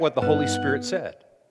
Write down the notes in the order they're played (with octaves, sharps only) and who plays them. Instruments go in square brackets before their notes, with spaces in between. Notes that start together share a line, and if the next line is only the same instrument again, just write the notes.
[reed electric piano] G2 D#4 [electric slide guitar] B3 [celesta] B4 [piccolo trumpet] F#5